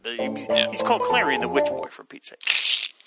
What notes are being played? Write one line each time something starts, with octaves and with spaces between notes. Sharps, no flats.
A2 C5
A2 D5
A2 C5
B4
F2 A4
A4
G#4
F2
D4
C3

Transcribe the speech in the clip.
He's, Yeah. he's called Klarion the Witch Boy for Pete's sake.